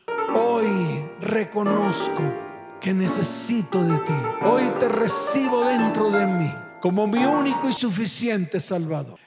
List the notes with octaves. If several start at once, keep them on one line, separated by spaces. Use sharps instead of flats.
A#4
A4
A#2 G3 C#4 G4
A#4
E3 A#3 C#4 D5
A#4
G4
F4
A#2 A3 C#4
G4
A4
A#4
A4
D3 G3 A#3 D4
F4
G4
A#4
C#5
D5
A5
G5
E3 A3 D4 A5
F5
D3 F3 A#3 C#4 G5
C#6
A#5